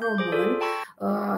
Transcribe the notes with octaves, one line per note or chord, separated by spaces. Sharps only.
G6
G#4 C5 D6
F4 A4 D5
G5 A5 B5 C#6 E6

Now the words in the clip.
român, uh,